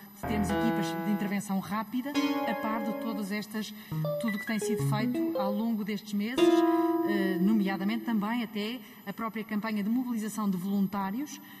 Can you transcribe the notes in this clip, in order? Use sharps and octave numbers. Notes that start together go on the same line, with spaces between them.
E1
E3
C#4 D4 A#4 C#5 G#5 C6
D#3
D5
B6
G#6
G#4
C#3
B3
E4
C5
E4 F4 D#5 F5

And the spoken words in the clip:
de termos equipas de intervenção rápida, a par de todas estas, tudo o que tem sido feito ao longo destes meses. Eh, nomeadamente também até a própria campanha de mobilização de voluntários,